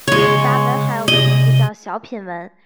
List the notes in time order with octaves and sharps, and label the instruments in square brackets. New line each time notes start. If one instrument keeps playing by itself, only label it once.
[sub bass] C#3 [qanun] G#3 C#5
[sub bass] C3 [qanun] D#5